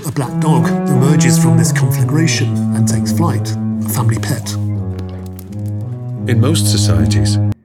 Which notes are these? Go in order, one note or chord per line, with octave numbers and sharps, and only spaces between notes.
E3
F#3
E3
C#3
B2
A2
G#2
A2
G#2
G#2
F#2
G#2
B2
G#2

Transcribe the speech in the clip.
a black dog emerges from this conflagration and takes flight, a family pet. In most societies,